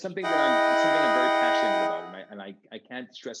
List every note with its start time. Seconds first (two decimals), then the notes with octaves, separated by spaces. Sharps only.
0.23 E4 G#4 D#5 F#5 G5